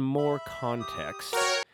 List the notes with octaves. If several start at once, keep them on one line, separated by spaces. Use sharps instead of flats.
E5 B5
G4 D#6
F#4 A#4 C#5 F#5 G5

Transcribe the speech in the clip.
more context